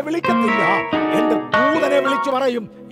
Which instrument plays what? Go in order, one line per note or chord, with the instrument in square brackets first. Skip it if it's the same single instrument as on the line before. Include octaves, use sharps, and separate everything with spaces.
[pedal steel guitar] A#3 C5
E4 A#4 C#5 E5
D#4 F#4 G#4 A4 D5
D#5 A5 C#6 F#6
F#4 B4 C5 E5
A#5 C#6 F6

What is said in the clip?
വിളിക്കത്തില്ല. എന്റെ ദൂതനെ വിളിച്ചു പറയും